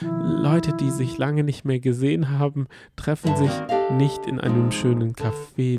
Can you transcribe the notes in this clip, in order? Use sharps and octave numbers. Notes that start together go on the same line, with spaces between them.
B2 D#3 F3 E4
G2 D3 E3 G#4 E5 A5
D#3 A#3 C4 D4 F#4
D4 G4 A4 D#5 F5
C3 F3 G#3 D#4
D3 A4